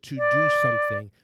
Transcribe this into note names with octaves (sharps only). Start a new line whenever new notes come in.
D5